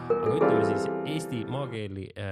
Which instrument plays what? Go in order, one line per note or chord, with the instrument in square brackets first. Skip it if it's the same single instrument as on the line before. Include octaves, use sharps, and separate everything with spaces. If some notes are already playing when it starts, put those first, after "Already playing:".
Already playing: [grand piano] E2 B2
[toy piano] A#4
A4
[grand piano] E3 G3 C4 F4 A4 [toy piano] G#4